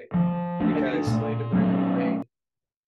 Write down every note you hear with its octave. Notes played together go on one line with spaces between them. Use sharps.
F3
A3 D4
A#2
F#3 A3 C#4